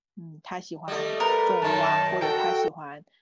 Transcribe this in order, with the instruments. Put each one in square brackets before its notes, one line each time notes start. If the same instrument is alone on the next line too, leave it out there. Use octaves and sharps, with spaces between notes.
[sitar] G3 A3 [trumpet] D#5
[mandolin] A#4 [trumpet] B4
[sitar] F#2 D#3 [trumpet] A5
[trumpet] F#4 [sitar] A4 [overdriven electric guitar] G5